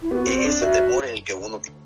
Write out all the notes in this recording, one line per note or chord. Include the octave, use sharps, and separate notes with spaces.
E4
B3 F#4 G4
C4
D5
D4
F#4 E5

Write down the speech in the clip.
e, ese temor es el que uno